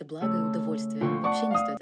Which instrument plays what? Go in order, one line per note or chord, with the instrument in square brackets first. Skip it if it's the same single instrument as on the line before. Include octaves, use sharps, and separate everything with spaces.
[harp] C#3 A3 E6
[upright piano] A#2 D3 F3 [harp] C5 G5 C#6
[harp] D5 [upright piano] F#5 A5 C#6
[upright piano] F5 D#6